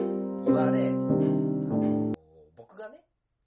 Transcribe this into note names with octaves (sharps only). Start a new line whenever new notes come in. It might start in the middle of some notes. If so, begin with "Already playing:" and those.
Already playing: G3 C4 F4 A#4
C3 G3 C4 G4 C5
C3 D#3 G3 D4 G4
A2 A3 D4 G4